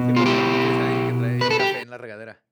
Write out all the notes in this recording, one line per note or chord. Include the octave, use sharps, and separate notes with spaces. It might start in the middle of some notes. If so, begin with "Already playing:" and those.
Already playing: B2 B3
F4
E4 G4
B4
A4
G4